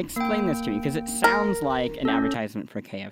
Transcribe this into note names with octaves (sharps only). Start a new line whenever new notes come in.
A#3 G5
A#4
C#4 A4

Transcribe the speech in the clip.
Explain this to me because it sounds like an advertisement for KFC.